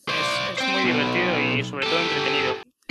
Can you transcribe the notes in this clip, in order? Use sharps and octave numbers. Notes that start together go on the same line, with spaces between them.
C5 D5
C5 G5
B1 B2
G4 A4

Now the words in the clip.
Es, es muy divertido y sobre todo entretenido.